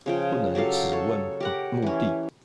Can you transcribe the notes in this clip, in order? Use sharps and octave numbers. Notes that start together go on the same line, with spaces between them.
C#3 F3 G5
F#3 G4 A4 F5
A4 C#5
G4 A#4 F#5
E3 C#4